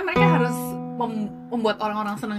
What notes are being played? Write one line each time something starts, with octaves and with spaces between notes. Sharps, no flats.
E3 B3 D4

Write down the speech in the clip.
mereka harus mem- membuat orang-orang senang